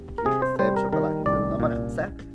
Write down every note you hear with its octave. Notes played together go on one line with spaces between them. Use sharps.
A#4
C3 G#4
C5
G3 C5
A#4
D#3 A#4
C2 D5
A#2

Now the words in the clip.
que recebe chocolate do namorado, certo?